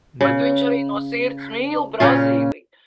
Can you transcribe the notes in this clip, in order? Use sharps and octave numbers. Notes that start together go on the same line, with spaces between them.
C#3
A#2 C#3 C#4 F4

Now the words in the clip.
Bet Nu. viņš arī no sirds mīl Brazīliju.